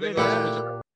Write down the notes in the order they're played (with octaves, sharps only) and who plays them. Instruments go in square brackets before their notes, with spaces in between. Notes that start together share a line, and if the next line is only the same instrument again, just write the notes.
[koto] A#2 [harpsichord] A3 E4 G5 [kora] G4 F#5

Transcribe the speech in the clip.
tengo de hace verdad. mucho